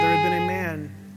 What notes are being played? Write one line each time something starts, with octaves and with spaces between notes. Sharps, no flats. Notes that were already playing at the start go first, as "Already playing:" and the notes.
Already playing: G#4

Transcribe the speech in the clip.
there had been a man